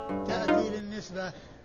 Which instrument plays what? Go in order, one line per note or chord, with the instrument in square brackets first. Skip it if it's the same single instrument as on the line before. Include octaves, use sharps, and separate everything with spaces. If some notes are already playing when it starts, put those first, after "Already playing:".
Already playing: [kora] A3 C#4
G2
D3 F#3 A3
[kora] G2 [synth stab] D#4 F4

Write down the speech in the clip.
تأتي للنسبة